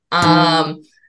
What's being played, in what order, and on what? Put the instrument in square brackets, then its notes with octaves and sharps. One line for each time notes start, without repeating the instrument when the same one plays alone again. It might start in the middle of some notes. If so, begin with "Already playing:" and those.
[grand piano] D#3 [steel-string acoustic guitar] E3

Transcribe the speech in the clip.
Um,